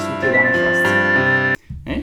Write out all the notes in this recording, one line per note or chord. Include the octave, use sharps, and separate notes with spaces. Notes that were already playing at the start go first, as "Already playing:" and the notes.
Already playing: G2 F3 E4
C4 A6
B6
A6
F3
G2
C3